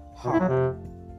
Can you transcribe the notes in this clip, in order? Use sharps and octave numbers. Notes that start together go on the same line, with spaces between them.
B2
E4
F#3
C3